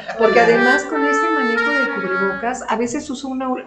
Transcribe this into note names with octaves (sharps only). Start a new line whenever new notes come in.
D5
G4
A4
A#4
C#4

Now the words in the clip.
Porque además con este manejo de cubrebocas, a veces usa una,